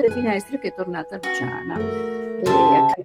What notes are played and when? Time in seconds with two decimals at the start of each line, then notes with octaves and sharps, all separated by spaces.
0.08 B4 G#5
1.23 F#4
1.76 A3 A#4
2.46 C#3 G4 C5 E5 A5